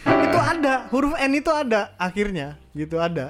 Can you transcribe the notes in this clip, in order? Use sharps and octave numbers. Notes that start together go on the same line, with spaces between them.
C#4 D4 E4 F#4 G4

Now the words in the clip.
itu ada huruf N itu ada akhirnya gitu ada.